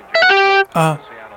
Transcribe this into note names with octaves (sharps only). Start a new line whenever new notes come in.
E5
F#5
G4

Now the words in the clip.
Uh,